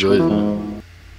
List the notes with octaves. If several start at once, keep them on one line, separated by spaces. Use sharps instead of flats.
B2
E3
G#2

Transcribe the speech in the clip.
Dois, não.